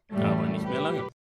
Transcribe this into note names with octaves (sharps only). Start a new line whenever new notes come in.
F#2 A2 E3 G3 A3
G4 B4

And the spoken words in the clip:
Aber nicht mehr lange.